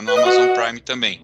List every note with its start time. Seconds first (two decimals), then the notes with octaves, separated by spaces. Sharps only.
0.08 B4
0.17 D#5
0.25 F#4